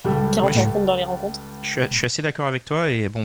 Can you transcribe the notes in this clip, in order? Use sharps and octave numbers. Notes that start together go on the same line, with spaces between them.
C#2 G3 G4 A4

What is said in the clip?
qui rentrent en compte dans les rencontres je suis, assez d'accord avec toi et bon